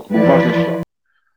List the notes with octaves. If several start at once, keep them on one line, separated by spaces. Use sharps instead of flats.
E3 F3 E4 B4 D5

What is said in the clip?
To był ważny ślad.